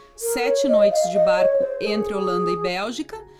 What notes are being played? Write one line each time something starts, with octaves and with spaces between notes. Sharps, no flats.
A#4
C#5
D#5
F5
D#5
C#5
C5
A#4
G#4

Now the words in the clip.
sete noites de barco entre Holanda e Bélgica,